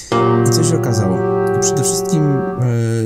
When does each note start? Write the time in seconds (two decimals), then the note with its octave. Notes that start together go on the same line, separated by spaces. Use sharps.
0.12 A#2 F#3 G4